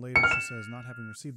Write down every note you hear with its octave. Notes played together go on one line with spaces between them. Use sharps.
C#7
F6
E7